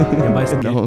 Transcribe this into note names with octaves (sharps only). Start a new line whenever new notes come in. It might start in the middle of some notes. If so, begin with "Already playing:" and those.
Already playing: F#2 D#3 G#3 D#5 F#5
C#5 E5
C5